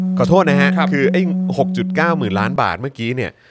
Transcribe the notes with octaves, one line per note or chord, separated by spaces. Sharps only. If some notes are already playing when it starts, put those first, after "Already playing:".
Already playing: F#3
F#3
F#3
F#3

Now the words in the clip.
ขอโทษนะฮะครับคือไอ้ 6.9 หมื่นล้านบาทเมื่อกี้เนี่ย